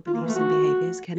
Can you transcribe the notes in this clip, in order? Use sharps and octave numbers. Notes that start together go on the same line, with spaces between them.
F4
A#3
E3
A3
F#4